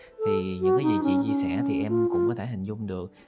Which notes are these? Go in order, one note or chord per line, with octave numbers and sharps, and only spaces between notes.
A4
F#4
D#4
C#4
C#4
F4
F4